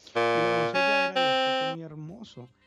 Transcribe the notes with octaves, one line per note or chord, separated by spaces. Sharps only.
A#2
C#4
C4